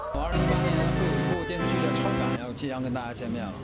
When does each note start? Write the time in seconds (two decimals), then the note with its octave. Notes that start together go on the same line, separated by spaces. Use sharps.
0.32 C3 D#3 F#3 F5
0.48 B4
0.64 C5
0.80 A#4
0.96 A4
1.59 B2 G3 C4 E4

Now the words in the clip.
我二零一八年会有一部电视剧叫《超感》，要即将跟大家见面了。